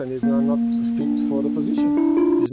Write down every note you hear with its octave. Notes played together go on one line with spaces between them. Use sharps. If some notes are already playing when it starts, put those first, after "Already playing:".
A#3
D4
D4
E4
F4